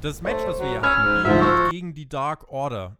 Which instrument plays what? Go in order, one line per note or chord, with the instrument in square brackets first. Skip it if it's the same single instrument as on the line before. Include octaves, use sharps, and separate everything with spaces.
[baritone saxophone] A3 [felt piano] C5 C#5
[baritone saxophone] F#3
[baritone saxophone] C#4 [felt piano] B5 E6 G#6 [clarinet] F6
[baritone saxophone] G#2
[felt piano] D2 G#2 [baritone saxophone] F3 [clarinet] E5
[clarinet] F#4 [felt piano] C#6 E6 F6